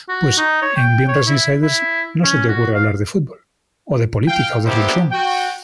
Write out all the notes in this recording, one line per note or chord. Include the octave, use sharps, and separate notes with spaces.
F#4
D#4
C#5
G5
C#5
E4
E4
C#4
F#4
F5
F5 G5
A#3 B3 D4 E4 G4 C5
F#4 G5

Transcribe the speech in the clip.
pues en Bimras Insiders no se te ocurre hablar de fútbol, o de política, o de religión.